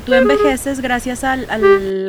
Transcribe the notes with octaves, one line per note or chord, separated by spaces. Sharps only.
C5
G#4
G#4
G4